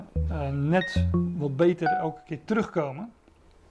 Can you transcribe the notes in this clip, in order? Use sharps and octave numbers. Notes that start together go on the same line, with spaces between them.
D#2
A#6
F2
F3
F#5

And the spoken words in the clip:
net wat beter elke keer terugkomen.